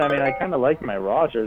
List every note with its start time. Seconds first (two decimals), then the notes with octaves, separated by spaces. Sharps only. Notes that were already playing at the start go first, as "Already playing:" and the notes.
0.02 D#6
0.10 C#5
0.18 C5
0.26 G5